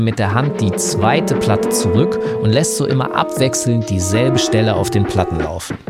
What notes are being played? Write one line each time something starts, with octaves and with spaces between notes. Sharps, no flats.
G#3
A3
F#3 G#3
F3 G3
F#3 G#3
G3 A3
G3 A3
A3 B3
A#3
A3 B3
D#4 F4
D#4
E4
F4
F#4
F4 G4
F#4
G4
F#4 G#4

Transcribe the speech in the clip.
mit der Hand die zweite Platte zurück und lässt so immer abwechselnd dieselbe Stelle auf den Platten laufen.